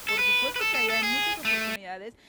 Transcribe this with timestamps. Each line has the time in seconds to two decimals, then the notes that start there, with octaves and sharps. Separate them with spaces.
0.09 A4
0.19 B4
0.56 B4
0.61 A4
0.74 A4
0.90 A4
1.03 G#4
1.45 A3